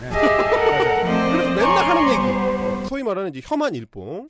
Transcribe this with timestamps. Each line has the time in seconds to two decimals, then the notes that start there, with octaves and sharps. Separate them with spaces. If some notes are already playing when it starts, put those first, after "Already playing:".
0.11 G4 G#4 D#5 E5 G#5 A5
0.52 A4 A#4 F#5
1.05 F3 A3 C4 C5 D5 D#5
1.58 C#5 D5 G#5 A#5 C6 C#6
2.06 G3 B3 C5